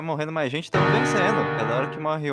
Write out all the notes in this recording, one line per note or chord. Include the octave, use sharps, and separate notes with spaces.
D#2 B2 D3 A#4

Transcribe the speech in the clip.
morrendo mais gente, estão vencendo. Cada hora que morre